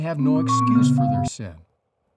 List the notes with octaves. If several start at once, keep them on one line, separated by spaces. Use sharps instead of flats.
C4
A#2
C#6
B3
C#3
F5
G2